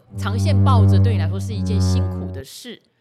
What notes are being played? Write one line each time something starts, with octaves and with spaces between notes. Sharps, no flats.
G2
F#2